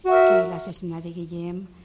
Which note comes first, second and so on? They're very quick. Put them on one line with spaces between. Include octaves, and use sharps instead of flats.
F#4 E5 A#4